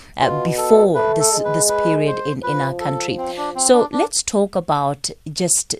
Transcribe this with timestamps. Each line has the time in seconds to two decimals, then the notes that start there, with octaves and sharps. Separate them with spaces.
0.20 B2 F4
0.58 A4
0.95 A3 B4
1.20 A4
1.32 G#3
1.45 B4
1.69 B4
2.07 C5
2.43 F3 B4
2.80 A4
3.18 C4
3.37 D4
3.55 C4
3.73 D4
3.93 D4